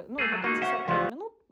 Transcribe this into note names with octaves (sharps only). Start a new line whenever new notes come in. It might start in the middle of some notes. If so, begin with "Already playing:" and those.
A3 A#3 G#4
F#3
A#3 D#4 F#4
C#4 C5 E5 F#5
C2 F3 G3 A3 B3